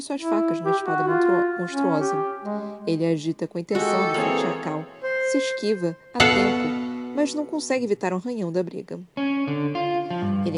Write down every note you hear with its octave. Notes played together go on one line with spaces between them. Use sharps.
E4
G4
F#4
F4
C#4
G4
G#3
G#3 F#4 G4 A4
E3 A#3 C4 G#4 C#5
C5
B2 A4 F5 F#5
C#4
D3
F4
F3
G2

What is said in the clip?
suas facas numa espada monstruosa. Ele agita com a intenção de fatiar Cal, se esquiva a tempo, mas não consegue evitar um ranhão da briga. Ele